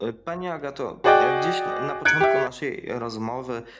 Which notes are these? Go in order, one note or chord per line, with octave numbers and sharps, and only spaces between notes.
F#4 G#4 D5 D#5 G5
F#6 G#6 C#7 D7
G4 E5